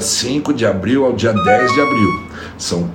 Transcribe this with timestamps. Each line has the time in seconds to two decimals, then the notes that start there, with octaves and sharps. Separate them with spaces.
1.36 D#6
1.47 F#5
1.58 D#5
1.69 C#6